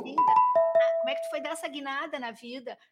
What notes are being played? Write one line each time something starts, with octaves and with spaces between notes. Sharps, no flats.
B5
A5
B5
E5
E5